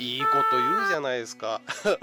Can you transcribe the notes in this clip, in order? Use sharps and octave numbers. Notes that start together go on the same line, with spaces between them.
A4
G4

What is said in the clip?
いいいこと言うじゃないですか。